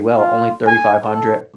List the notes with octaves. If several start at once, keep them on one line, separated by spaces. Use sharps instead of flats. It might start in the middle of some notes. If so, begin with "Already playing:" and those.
F4
G#5
A4